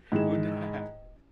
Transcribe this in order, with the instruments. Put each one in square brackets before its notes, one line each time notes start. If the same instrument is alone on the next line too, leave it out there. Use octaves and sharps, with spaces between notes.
[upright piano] G#2 D#3 E4 G#4 E7